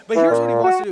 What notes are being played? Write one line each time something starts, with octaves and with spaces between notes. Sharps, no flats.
E3
A#2
F#4